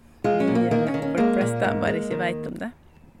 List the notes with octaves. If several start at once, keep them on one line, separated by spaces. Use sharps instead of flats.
G#3 F4
C#4
A#2
A#3
D#3 A#3
C#4
D#3
C#4
G#3 A#3
A#2
G#2
G#3
D#3